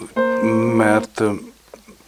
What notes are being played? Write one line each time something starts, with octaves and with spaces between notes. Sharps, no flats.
A#3 C5
A#3
A#3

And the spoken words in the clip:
mert